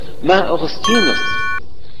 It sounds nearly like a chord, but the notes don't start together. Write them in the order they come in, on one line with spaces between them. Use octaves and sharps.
C#6 A6 D7 F#6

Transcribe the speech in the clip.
مع أغسطينوس.